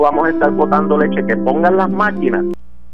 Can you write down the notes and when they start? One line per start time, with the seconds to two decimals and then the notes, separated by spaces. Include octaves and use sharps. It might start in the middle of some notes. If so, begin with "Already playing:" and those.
0.13 E4
0.42 G3
0.70 G3
0.99 C4
1.28 E4
1.57 G3
1.87 C4
2.15 F4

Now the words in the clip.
vamos a estar botando leche? Que pongan las máquinas